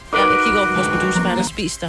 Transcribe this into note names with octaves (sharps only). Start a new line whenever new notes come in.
D#4 F#4 A#4 B4 D6 D7
D3 G#3 G5
F3 A#3 C#4 A#5